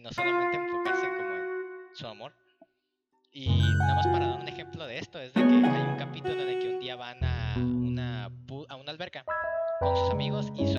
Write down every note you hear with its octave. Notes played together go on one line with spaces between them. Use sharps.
F4
F#4
F#2 A#2 C#3 E3 G#3
F#6 G6
F#5 G#5
E3 F4 F#4
A3 B3 F#4 G#4 C#5
C#3 E3 G#4 F#5
F#4
E1
B2
D#5 B5 E6 G#6
E5
F2 B4 D5 G5 A#5 B5
C#3 G#3
G2 G#3 C#4 E4 C#5